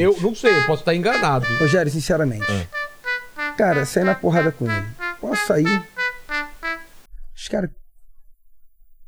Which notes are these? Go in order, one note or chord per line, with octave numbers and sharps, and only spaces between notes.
G#4
G#4
D5
D5
D5
B4
D4
B3
C4
C4
E4
F4
G#4
A4
B4
D4
E4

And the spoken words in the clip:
Eu não sei, eu posso estar enganado. Rogério, sinceramente. Ah. Cara, sair na porrada com ele. Posso sair? Os caras.